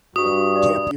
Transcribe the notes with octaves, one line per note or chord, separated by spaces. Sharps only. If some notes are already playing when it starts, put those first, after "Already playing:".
G2 F#4 C#6 D#6
D5